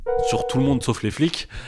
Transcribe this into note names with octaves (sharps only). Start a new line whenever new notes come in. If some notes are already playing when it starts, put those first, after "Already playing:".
A#4 B4 F#5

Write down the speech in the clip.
sur tout le monde sauf les flics,